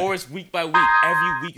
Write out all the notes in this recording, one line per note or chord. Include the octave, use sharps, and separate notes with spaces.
A#5 C6 D#6 G6 G#6 A#6